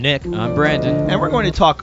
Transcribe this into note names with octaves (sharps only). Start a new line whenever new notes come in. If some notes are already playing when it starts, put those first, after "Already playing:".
F3
D2 D5
D2 D#5
D3 D#5
D#2
D#3